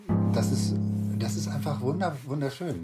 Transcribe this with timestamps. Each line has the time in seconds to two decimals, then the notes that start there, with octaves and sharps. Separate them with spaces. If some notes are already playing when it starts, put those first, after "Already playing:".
0.09 G#2 F3